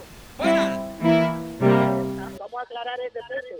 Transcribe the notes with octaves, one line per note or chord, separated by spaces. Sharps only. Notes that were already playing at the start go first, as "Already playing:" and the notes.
G3 C4 E4
E3 A#3 E4
C3 G3 A#3